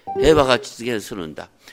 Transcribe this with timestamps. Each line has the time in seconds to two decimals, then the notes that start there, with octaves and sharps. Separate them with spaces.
0.07 G5
0.15 G4
0.24 C#5
0.32 G#4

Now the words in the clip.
平和が実現するんだ